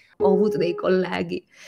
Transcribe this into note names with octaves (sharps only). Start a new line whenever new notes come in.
G#4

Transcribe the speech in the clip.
ho avuto dei colleghi